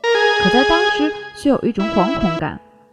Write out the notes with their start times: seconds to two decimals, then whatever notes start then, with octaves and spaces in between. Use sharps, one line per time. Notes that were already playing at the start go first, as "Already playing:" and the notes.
0.04 A#4
0.15 G#4
1.79 E4
2.21 E4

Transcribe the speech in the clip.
可在当时却有一种惶恐感。